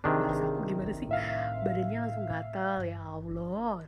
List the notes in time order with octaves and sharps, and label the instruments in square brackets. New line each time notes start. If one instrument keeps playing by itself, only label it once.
[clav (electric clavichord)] C3 D#3 D4 [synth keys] G#4
[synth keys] A2 E5 F5